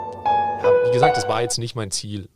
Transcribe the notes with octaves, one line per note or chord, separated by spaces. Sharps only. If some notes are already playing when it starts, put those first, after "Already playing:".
Already playing: A5
G#5
B4
F#5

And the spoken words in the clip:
ja, wie gesagt, das war jetzt nicht mein Ziel.